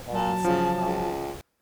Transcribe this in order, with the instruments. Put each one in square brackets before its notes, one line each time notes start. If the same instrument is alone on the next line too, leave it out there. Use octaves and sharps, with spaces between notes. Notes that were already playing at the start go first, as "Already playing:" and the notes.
[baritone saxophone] A#2 [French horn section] F#3 [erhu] A5
[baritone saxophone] C#3 [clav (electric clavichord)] F3
[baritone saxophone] C#2